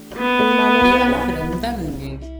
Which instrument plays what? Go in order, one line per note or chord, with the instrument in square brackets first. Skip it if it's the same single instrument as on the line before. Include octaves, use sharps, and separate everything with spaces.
[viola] B3